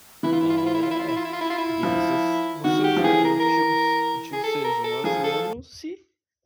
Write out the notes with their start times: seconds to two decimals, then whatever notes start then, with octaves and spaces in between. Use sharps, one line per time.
0.23 E3 E4
0.32 F4
0.41 E4
0.49 F4
0.57 E4
0.66 F4
0.74 E4
0.82 F4
0.91 E4
0.99 F4
1.08 E4
1.16 F4
1.24 E4
1.33 F4
1.41 E4
1.50 F4
1.58 E4
1.83 F3
2.64 D#3 F#4
2.84 G4
2.97 F3
3.04 E3 G#4
3.24 A#4
3.40 A#4
4.33 G#4
4.43 A4
4.64 A#4
4.84 A4
5.04 F3 G#4
5.24 A4